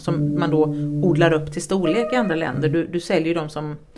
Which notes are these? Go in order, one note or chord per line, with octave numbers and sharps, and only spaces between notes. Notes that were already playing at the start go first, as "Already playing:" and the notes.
D3
D#5
C#3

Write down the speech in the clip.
som man då odlar upp till storlek i andra länder. Du, du säljer dem som